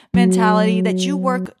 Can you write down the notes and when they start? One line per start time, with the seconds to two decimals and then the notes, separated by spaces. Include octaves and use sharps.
0.14 F#3